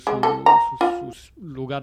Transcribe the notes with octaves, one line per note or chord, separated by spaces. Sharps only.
G#3
A4
A#5
F4